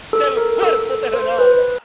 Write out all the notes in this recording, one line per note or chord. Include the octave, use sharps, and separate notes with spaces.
A4
A#4
A4
C5
B4